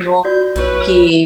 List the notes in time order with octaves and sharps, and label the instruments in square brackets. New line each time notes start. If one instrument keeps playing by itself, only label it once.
[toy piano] F4 F#4 D5 [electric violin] G6
[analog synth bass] B1 [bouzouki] C#4 E4 [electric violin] B4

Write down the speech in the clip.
know कि